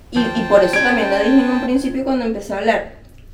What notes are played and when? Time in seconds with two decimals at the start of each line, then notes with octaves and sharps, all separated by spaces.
0.16 D#2 F3 C5 G5 A5
0.73 C#4 G#6 D7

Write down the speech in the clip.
Y, y por eso también lo dije en un principio cuando empecé a hablar.